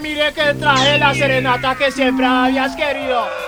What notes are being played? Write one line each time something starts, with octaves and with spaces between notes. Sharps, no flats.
C2
C4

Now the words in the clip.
mire que traje la serenata que siempre habías querido.